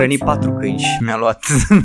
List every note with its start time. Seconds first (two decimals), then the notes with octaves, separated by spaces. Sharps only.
0.21 G#1
0.41 C3
0.68 D3
0.84 G5